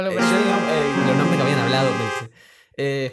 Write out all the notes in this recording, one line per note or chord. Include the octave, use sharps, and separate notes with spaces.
A#3 G4 G#4 C5
A#2 C#3 F#3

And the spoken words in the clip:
algo Eh, parecido. no- eh, los nombres que habían hablado, pensé.